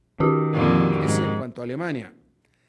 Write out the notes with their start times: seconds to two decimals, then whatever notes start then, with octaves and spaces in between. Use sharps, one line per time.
0.20 D#3 C#4 F#4 G4
0.53 F2 A#2 D3
1.02 G#2